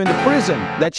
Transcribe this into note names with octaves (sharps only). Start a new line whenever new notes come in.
E2 C#3 F3 A3 F#5
G5